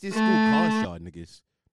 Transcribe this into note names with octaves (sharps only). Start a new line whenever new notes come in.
A3